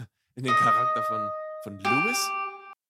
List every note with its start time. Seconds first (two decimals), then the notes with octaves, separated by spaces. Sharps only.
0.48 D#5
1.85 G4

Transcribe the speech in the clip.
in den Charakter von, von Lewis,